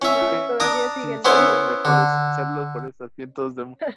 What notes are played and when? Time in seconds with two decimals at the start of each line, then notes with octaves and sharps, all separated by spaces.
0.02 C#4 E5
0.60 D4 A#5 D6 D#6
1.25 B3 C#4 E4 C5
1.85 D3